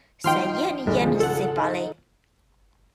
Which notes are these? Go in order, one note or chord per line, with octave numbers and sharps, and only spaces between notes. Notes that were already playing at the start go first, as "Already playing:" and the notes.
F3 D#4 G5 C6 F6
F1 B1 C#3
C#3 F3
A4 F#5
D#4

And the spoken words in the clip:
se jen jen sypaly.